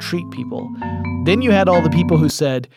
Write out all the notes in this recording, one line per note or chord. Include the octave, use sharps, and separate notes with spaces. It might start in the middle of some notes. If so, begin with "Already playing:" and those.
Already playing: G#2 E3 G#3
C4
B3
A#3
F#2 D3 F3 A3 A#3
B3
C#4
B3
F#2 D3 F3 A3 A#3
B3
B3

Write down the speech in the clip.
treat people. Then you had all the people who said,